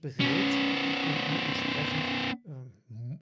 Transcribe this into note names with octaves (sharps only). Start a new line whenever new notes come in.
B3 C#4